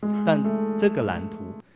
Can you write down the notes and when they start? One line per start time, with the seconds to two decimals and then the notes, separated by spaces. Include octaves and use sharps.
0.03 G#3
0.45 A3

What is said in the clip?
但这个蓝图